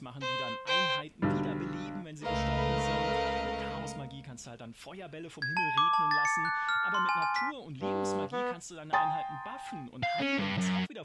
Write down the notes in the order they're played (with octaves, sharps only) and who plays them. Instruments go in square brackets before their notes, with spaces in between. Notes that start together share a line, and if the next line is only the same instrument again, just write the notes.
[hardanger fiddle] C5
C5 G5
[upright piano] B1 D3 G3
[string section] C#2 A3 B4 [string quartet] A#4 D#5 F5
[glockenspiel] G#6
A5
D6
A5
A6
C#7
F#6
F6
C6
G#5
G#5
B6
[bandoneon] G2
B3
[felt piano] G5 G#5 A#5 C6 D#6 A6
[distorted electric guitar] F5
C#4
G2
F#2